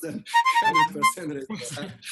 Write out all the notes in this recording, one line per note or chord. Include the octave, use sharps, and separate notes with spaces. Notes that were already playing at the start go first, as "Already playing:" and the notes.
A#5
C6
A#5
A5
C6
A#5
C6